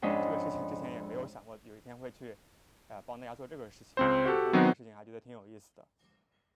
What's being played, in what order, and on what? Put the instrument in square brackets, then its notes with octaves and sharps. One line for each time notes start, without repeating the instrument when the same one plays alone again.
[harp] F2 G#2 C#4 D4 D#5 B5
[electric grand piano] C#2 C4 C5
F#4 G4 A4
D#3 F#3 B3 C4 D#4 B4